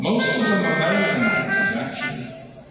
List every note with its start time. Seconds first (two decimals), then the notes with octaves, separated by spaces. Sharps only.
0.19 C5
0.41 D#4
0.62 C4
0.84 D#4
0.91 D4
1.20 F4
1.49 G4
2.01 D4